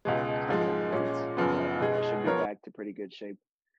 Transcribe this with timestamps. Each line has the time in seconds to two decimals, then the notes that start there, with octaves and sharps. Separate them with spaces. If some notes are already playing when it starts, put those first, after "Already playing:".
0.05 C#2 B2 G#3
0.49 G#2 F3 G#3
0.92 A#2 G#3 C#4
1.37 F#2 C#3 F3 B3
1.80 B2 G#3 D#4 G#4
2.25 F3 B3 F4 A#4 C#5